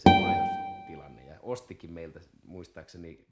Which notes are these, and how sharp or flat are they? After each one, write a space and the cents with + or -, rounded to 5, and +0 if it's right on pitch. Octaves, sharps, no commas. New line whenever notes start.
G5 -10